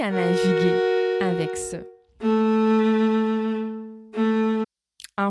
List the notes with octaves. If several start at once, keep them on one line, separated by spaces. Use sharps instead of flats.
F#4 A#4
A3
A3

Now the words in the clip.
à naviguer avec ça. En